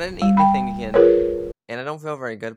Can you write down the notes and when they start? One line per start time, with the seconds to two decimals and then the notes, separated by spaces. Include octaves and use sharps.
0.22 G3
0.37 G5 B5
0.94 F4 G#4 A#4 B4 C#5